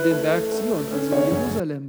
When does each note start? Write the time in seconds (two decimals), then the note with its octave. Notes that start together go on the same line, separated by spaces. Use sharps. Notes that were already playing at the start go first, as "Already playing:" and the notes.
Already playing: E4 B4
0.11 A3
0.32 A3
0.52 A3
0.71 A3
0.92 C#4
1.12 C#3 C#5
1.32 F#2